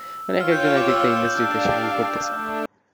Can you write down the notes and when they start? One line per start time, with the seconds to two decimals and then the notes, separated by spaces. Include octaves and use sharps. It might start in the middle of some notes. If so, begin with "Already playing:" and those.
Already playing: E6
0.40 F4 C#5 G5 F6
0.52 G6
0.65 F6
0.77 D6
0.88 E6
1.00 F6
1.13 G6
1.25 G6
1.37 D4 G4 D5 F5 E6
1.61 G6
2.34 A3 D4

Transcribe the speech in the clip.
মানে এক একজন এক একটা ইন্ডাস্ট্রিতে শাইন করতেছে।